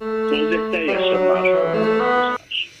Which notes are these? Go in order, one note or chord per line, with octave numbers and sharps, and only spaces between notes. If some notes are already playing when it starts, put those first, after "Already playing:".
Already playing: A3
G3
F#3
F#3
F#3
E3
A3
B3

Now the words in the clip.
szóval ez egy teljesen más foglalkozás.